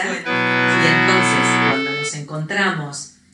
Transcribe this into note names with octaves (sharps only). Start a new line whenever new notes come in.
B2 F#3 B3 E4 B4
F#4
A4
A4